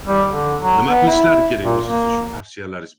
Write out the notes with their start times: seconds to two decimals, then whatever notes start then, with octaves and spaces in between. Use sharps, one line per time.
0.06 G3
0.29 D3
0.61 F#3
0.88 B3
1.07 E4
1.64 A#2
1.86 A#3